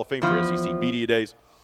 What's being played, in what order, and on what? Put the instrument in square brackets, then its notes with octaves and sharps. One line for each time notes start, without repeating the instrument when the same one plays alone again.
[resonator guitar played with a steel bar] E2 F3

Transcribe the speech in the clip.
of Fame for SEC Media Days.